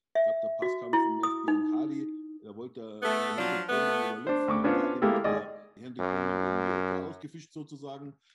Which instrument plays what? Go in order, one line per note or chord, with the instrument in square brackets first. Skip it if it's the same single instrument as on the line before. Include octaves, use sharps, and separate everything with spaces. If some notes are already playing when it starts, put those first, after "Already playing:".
[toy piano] E5
F#4
E4
D#6
D#4
[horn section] A3 B3
F3 F#3 D4 F4
A3 B3
[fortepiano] D4 C5
D2 C#6 D6
B3 C#4 D4 F4 C5 C#5
G#3 A#3 E4 G4 A4
G#1 G#4 D5 D#5
[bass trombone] F#2